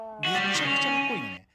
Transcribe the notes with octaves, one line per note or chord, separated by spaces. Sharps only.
F#4
G3
G3
D#3
C#4